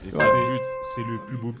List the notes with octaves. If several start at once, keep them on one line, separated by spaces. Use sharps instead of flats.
C5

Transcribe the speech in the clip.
Quel but. C'est le plus beau.